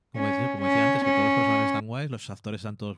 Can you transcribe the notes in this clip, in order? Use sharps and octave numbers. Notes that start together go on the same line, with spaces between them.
C#4
C#4
C#4